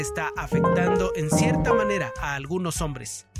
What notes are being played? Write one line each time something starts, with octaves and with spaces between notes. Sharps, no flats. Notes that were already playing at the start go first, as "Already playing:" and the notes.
Already playing: G#4
F1 F2 D3 G#3 A#4
C5
A#4
G#4
A#4
G1 F2 D#3
A#4
C5